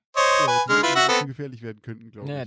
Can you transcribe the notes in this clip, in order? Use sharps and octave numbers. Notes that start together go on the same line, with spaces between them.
C5 C#5 D#5
B4 G#5
D3 G#3 F6
E4 F4 B4
F#4 E5 F#5
B3 C4 A4